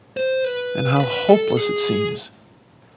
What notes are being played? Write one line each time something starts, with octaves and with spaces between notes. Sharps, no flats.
C5
B4
B4
A4
G#4